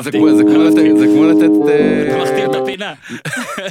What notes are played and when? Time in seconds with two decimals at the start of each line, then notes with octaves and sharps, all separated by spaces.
0.14 G#2
1.60 D3
1.79 G1
2.07 C3